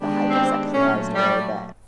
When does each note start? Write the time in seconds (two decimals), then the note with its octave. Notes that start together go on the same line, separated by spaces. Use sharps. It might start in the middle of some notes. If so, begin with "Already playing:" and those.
Already playing: D#3 G#3 B3 D4 G4
0.30 C4
0.73 A#2 F#3 A3 C#4
1.15 G3